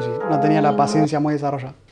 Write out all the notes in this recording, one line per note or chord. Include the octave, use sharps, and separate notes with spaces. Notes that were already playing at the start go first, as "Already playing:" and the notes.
Already playing: A4 B4 D5
G#2 F3 G#3 G#4 A#4
A2 F3 G#3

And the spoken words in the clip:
Sí, sí. No tenía la paciencia muy desarrollada.